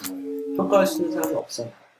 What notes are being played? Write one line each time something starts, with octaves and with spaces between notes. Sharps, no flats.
C#4
A4
C#4
E4
D#4
C#5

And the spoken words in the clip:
거예요. 평가할 수 있는 사람이 없어요.